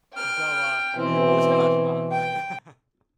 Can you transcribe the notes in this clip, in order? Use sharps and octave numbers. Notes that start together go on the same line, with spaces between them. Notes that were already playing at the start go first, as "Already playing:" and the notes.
G5 F6
B2 E3 C4
G5